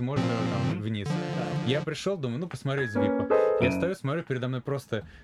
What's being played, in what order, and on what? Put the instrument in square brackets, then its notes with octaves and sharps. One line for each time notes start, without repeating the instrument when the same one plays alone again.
[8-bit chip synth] A#2 F3 C4
D3 F3
[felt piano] G#6
A#3 C#4 B4
G#4 A4 B4 C5 D#5
F#1 D7 D#7